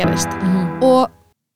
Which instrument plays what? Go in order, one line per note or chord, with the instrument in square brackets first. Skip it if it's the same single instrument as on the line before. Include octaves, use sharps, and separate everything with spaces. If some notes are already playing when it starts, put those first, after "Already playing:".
[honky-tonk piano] E2 G2 E3